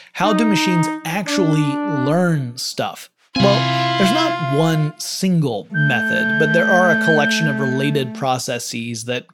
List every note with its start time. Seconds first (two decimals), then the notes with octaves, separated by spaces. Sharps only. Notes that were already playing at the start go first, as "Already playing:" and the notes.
0.24 D#4
1.27 D4
3.36 C3 C4 E4 F4 F5 G#5
5.74 A3 G6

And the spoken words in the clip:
How do machines actually learn stuff? Well, there's not one single method, but there are a collection of related processes that